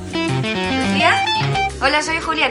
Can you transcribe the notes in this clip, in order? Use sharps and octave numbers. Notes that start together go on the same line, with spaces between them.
E4
C3
A3
F#3
C4
G3
F5
G5
A5
C#3
G5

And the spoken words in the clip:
¿Lucía? Hola, soy Julia.